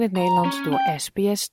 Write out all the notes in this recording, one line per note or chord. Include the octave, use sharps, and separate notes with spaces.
A#5
C#4
G5